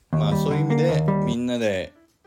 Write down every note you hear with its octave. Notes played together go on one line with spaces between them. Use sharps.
D#2
G3
D3
A#3
D#2
G3